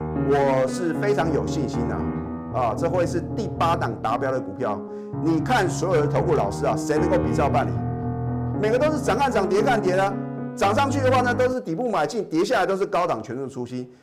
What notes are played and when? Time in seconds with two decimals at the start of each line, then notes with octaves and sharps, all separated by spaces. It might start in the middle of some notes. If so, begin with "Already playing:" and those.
Already playing: D#2
0.16 C#3
0.42 B3
0.68 B3
0.95 C#3
1.21 D#2
1.47 C#3
1.73 D#2
1.99 E2
2.25 E2
2.51 E1
2.78 C#3
3.04 E1
3.30 C#3
3.56 E1
3.82 E1
4.09 C#4
4.35 C#4
4.62 G#3
4.88 G#3
5.13 C#2
5.39 C#2
5.66 C#2
5.92 C#2
6.18 D#2
6.44 D#3
6.71 D#3
6.97 D#2
7.22 E1
7.48 E1
7.76 E1
8.02 E1
8.27 E2
8.54 C#3
8.79 E2
9.06 B3
9.33 G#3
9.58 C#3
9.85 C#3
10.10 B3
10.38 B3
10.63 G#2
10.90 G#1
11.16 G#2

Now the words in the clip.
我是非常有信心呐。啊，这会是第八档达标的股票。你看所有的投顾老师啊，谁能够比照办理？每个都是涨看涨，跌看跌的。涨上去的话呢，都是底部买进；跌下来都是高档全数出新。